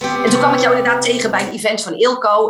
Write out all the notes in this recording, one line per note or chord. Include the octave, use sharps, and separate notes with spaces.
B3 C4 G4
C3 B3